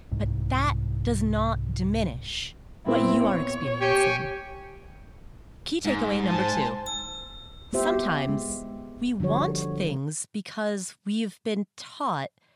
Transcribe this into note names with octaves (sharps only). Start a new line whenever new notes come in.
C2 G#2
A#2 B3 C4 E4
C#5
G4 G5 G#5 C#6
G#2
C5 G#5 A5
B3 F4 G4 C5 E5
G#3
D3 F3 G3 F#4 C#5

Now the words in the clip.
but that does not diminish what you are experiencing. Key takeaway number two. Sometimes we want things because we've been taught